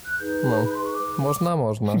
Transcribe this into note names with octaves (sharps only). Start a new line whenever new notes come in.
F#6
D#4 G#4 B4 G6
A#5
B5
C6
C#6
D6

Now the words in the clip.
No, można, można.